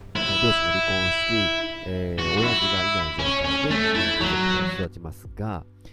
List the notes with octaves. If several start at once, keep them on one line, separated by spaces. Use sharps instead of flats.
E4
F#4
F#4
E4
C#4
C#4
A3
E4
F#3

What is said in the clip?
えー、両親が離婚して、えー、親父がいない状態で、えー、家族と育ちますが、